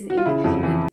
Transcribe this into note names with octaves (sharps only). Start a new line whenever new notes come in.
F#4
F4
C#3 E4
F2
E3